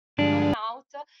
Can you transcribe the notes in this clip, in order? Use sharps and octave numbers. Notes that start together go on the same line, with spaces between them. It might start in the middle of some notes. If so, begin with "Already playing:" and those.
G2 D3 F3 G#3 D4